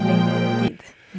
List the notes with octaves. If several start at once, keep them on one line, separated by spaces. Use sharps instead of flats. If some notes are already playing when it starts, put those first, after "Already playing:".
Already playing: A#2 F3 G#3 G5